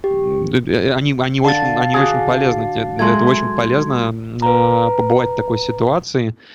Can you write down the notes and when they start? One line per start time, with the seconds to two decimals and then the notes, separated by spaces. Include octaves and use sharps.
0.04 G4
1.45 D3 F5 A5 A6
1.94 D3 F#4 G#4
2.99 F#3 G#3 A3 C6 G#6
4.42 B4 A#5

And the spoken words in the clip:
э, они, они, очень, они очень полезны. Это очень полезно э, побывать в такой ситуации